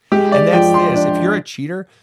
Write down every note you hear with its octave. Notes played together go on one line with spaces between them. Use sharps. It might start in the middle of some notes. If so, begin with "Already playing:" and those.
G#3 G4
D5
F3 G5
C6
D4